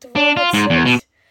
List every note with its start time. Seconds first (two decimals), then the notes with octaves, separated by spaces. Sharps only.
0.16 D4
0.37 F4
0.54 G#2
0.70 E2
0.86 B2